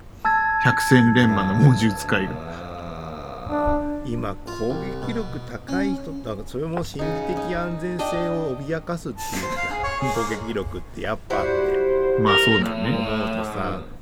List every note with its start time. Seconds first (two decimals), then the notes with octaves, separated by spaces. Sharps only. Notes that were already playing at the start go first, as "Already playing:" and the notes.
0.25 A5 E6 G#6 A6
3.50 D4
4.47 F4
4.70 C2
5.02 B2
5.69 C#4
6.99 C#3 D#4
7.37 D#4
7.99 D4 D#5 G5
9.18 A5
9.42 C5
9.57 F5
9.71 G#4
9.83 C#5
10.00 G#4
10.14 A#3
10.27 G#3
11.30 G3 E4 F#4 C5
12.26 A#4